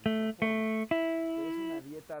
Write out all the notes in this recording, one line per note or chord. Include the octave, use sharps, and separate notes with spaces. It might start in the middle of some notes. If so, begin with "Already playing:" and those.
A3
A3
E4